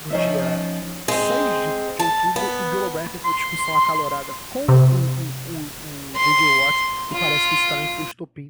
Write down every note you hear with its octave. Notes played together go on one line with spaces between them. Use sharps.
F3 C#4 D#4 E5
G#3 C4
A5
B3
C6
C3
C6
F4